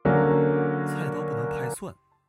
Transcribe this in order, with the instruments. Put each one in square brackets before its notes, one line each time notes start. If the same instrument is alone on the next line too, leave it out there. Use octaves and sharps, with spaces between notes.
[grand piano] D3 F#3 A#3 C#4